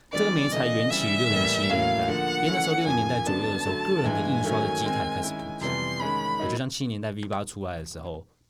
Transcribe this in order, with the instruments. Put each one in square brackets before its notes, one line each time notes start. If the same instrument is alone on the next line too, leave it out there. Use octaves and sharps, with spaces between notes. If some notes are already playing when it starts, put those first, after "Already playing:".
[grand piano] E3 G3 B3 D4 [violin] D5
[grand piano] C3 E3 A3 D4 F4 [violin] D#5
[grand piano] C#3 E3 G3 [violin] E5
[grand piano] A2 E3 G3 A#3
[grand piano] A2 F#3 A#3 C#4 [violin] F5
[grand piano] D3 F3 A#3 [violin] F#5
[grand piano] E3 A3 C#4 E4
[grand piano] F2 C#3 F3 A#3 [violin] G#5
[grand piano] F#2 D3 F#3 B3 D4 [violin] A5
[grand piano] D3 F#3 A3
[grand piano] G2 E3 G#3 [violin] G#5
[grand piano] D#3 F#3 A3 C#4
D#3 G#3 C4
D#3 G#3 C#4 E4
[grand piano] F2 C3 E3 G3 B3 [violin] C6
[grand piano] D#3 G#3 C#4 [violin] B5
[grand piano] F#3 A#3 D#4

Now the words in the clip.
这个媒材缘起于六零七零年代，因为那时候六零年代左右的时候，个人的印刷的机台开始普及 啊、呃，就像七零年代 V 八出来的时候，